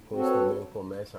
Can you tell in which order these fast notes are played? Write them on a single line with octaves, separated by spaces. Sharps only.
C4 F#4 A4 C#5 B4